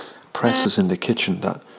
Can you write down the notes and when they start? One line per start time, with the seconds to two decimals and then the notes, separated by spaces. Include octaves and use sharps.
0.46 C4